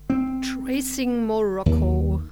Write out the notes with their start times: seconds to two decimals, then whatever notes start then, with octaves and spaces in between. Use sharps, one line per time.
0.10 C4
1.66 D#2